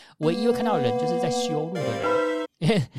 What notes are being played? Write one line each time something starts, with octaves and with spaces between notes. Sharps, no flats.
A#3 B3
G3 C4 A#4 D5 F5
D#4 B4 C5 E5 B5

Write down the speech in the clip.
唯一会看到人就是在修路的人。因为